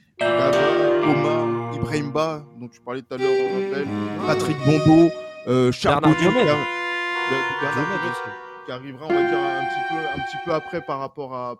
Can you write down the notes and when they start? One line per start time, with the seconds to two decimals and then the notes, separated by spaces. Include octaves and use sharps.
0.21 A#2 E3 F4 D5 E5 G6
0.53 D#3 G4 A#4 F#5
1.03 A#2 D6
3.19 G4
3.50 G3
3.84 G#2
4.24 F#4
4.63 D#5
6.05 F4 B4 B5
7.15 F#4 A#4 B4
7.59 G4
9.10 F4 F#4 G5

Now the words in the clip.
Gava, Goma, Ibrahimba, dont tu parlais tout à l'heure, Raphaël. Patrick Blondeau, euh, Charbonnier, Bernard Diomède qui arrivera, on va dire, un petit peu, un petit peu après par rapport à,